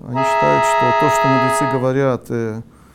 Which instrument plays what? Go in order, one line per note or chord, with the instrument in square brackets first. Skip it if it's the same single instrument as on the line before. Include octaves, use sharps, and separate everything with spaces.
[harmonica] G#4 E5 A#5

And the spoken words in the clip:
они считают, что то, что мудрецы говорят, э,